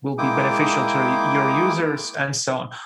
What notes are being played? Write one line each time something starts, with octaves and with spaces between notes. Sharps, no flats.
G#3 A#3 E4 G5 D6 D#6